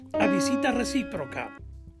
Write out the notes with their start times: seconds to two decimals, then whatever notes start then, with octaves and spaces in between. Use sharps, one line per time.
0.14 D#4
0.22 C#4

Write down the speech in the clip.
a visita recíproca.